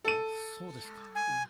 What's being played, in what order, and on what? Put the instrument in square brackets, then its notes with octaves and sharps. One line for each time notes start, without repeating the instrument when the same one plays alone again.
[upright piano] A4 D#7
[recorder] G#5